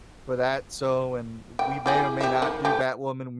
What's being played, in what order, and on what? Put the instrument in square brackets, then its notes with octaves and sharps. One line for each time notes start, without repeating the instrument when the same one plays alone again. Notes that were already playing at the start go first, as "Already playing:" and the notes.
[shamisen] G5
E4 G4 G#4
G4 E5
D#3
A3 G4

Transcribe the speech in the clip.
for that. So, and we may or may not do Batwoman.